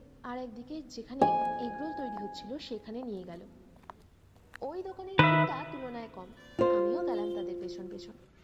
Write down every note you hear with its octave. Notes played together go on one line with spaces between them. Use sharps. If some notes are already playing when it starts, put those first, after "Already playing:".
G#5
D#3 B4 E5
F4 C5